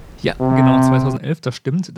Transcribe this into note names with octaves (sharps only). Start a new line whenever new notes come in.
C3